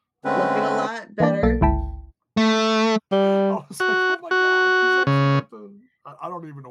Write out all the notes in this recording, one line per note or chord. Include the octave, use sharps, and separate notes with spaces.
D3 G#3 A3 C4 C#4 B4
E3 A#3 D4 D5
B1 A#3 A4 A6 D7
G1 C#2 E4 G5 A5 B6
A3
G3
F#4
F#4
C#3